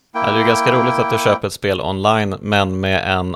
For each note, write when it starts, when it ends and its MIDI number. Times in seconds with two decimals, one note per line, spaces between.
0.15 1.36 58
0.15 1.36 64
0.15 1.36 79